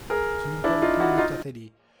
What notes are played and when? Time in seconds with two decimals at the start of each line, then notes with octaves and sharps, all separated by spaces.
0.10 G#4 A#4
0.64 D4 E4
0.82 D#4 F4
1.00 E4 F#4
1.18 D#4 F4